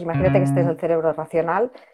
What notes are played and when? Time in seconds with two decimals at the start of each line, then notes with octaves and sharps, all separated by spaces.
0.14 C#3
0.20 E2
0.26 C#3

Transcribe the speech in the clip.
Imagínate que este es el cerebro racional